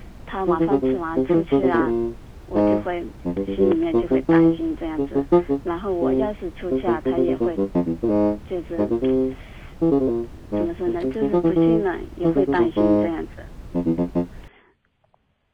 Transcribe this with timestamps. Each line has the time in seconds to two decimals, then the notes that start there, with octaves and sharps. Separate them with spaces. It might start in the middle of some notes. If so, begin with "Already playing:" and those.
0.47 F3
0.59 E3
0.71 C#3
0.82 C3
1.16 C3
1.29 F3
1.33 E3
1.52 C#3
1.62 C3
1.74 A#2
1.81 C3
1.86 A#2
2.55 G#2
3.25 F2
3.36 G2
3.47 G2
3.59 G2
3.94 A#2
4.11 C3
4.29 E3
4.98 C#3
5.15 C#3
5.32 F3
5.49 C#3
6.01 C3
6.71 C3
6.87 A#2
7.05 C3
7.17 C3
7.28 C3
7.40 A#2
7.58 G2
7.74 F2
7.86 E2
8.03 A#2
8.09 G#2
8.78 G#2
8.90 A#2
9.02 C3
9.82 E3
9.91 C#3
10.00 C3
10.08 A#2
10.52 G#2
10.86 A#2
11.03 C3
11.21 C#3
11.33 F3
11.44 E3
11.56 E3
12.24 E3
12.35 C#3
12.47 C#3
12.59 A#2
12.77 G#2
13.75 F2
13.86 E2
13.98 F2
14.15 F2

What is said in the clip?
他晚饭吃完出去啊，我就会心里面就会担心这样子，然后我要是出去啊，他也会。就是怎么说呢？就是不信任，也会担心这样子。